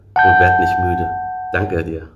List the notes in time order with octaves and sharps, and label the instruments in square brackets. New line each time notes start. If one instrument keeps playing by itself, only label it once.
[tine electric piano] F#5 A5 G6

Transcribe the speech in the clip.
und werd nicht müde. Danke dir.